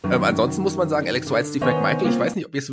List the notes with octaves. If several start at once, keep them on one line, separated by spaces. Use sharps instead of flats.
F#2 D#3 F#3
D3
D#3 B3 C5 C#5 D#5 G#5
A#3 C4 D4 F4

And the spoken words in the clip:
Ähm, ansonsten muss man sagen, Alex Wright, Steve McMichael, ich weiß nicht, ob ihr es